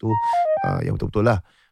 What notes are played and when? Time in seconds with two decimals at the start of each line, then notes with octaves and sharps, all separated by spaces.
0.09 A#5
0.21 A#5
0.33 F5
0.45 D#5
0.57 G5